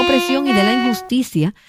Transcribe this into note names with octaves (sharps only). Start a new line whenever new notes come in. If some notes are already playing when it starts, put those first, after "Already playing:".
Already playing: F4
F#4